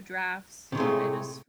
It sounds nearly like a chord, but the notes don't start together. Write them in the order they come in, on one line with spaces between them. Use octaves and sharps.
C3 A2 G#3 A3